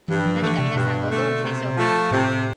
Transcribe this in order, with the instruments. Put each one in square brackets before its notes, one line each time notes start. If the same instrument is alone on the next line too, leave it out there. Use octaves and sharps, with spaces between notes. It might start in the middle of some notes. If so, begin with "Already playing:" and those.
[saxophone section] G2 [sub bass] E3
[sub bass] F3
[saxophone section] D3 A3 [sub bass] E3
[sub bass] C3
[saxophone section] G2 [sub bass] B2
[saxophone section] D3 A3
C3
F3 A3
[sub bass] A2 [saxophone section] C3